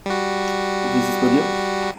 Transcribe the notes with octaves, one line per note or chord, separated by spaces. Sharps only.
G3 F#4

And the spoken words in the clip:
Und wie ist es bei dir?